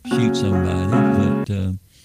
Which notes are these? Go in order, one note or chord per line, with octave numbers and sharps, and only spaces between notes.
B3
C#3 F#3 A#3 C#4 F#4
C#3 F#3 C#4 F#4
C#3 F#3 G#3 C#4 F#4
A#3
G#3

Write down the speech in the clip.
shoot somebody, but uh,